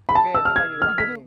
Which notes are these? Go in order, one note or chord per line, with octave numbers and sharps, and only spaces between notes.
B5
A5
E6
F6
G#6
F6
B6